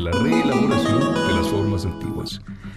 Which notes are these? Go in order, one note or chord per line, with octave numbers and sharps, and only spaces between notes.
A#3 C#4 B4
B3 D#4
G#4
A#3 C#4
G4
G#3 B3
E3 C#5
D#5
E3
C#5
E3 B4
E3 G#3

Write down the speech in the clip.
la reelaboración de las formas antiguas.